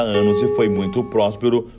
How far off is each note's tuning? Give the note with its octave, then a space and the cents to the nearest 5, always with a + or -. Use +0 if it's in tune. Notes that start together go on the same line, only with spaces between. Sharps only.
G#4 +0
G#4 -45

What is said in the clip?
anos e foi muito próspero.